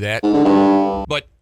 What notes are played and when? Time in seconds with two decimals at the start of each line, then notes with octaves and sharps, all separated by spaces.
0.23 G#2
0.34 D3
0.45 G2